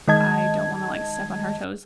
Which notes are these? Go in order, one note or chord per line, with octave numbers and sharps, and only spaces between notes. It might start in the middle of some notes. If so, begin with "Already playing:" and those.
D#3 G#3 D#5 A5 G#6